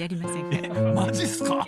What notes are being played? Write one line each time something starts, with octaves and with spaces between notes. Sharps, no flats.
F3
A2
C#4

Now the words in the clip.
やりませんから。えマジっすか？